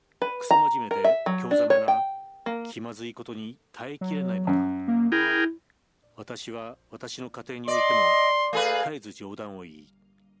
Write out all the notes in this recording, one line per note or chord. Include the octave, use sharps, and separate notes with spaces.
B4
A#5
A#4
E5
F#3
D4
C#5
G5
A#3
F#3
F#2
A#3
E4 G#4 A#4 G5
D5 D#5 C6
A3 G#4 B4 F5